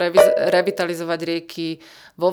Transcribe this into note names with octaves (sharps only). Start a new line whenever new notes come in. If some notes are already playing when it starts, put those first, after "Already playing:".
B4 D5 D#5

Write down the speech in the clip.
reviz- revitalizovať rieky vo